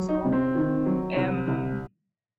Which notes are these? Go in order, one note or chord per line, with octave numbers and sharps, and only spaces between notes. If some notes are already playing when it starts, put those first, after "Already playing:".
Already playing: F#3
D#4
C3
C4
D#3
F#3
C2
C2